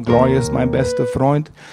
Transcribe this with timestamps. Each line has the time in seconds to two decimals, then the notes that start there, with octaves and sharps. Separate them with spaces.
0.07 D#2 A#3 A#4
0.78 B4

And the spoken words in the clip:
Gloria ist mein bester Freund.